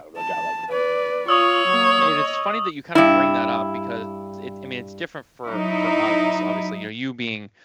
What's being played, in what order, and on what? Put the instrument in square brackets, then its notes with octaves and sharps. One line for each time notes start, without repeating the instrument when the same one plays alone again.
[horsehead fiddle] A5
B4 D5
[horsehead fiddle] F4 [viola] C#5 [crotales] C#6 D#6 E6
[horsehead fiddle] F#3 A#3
D#5
[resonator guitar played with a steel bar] G2 E4
[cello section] F#3 D#4 E4